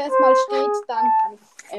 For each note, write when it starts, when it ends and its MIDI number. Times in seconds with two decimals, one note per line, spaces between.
0.11 0.41 72
0.50 0.77 68
0.94 1.26 81